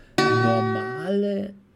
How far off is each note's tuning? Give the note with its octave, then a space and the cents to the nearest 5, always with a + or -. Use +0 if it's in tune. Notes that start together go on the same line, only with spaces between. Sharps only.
F#4 +45